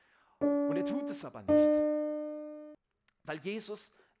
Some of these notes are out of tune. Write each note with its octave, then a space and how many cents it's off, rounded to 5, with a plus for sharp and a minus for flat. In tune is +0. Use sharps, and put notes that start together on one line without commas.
D4 -40
D4 +45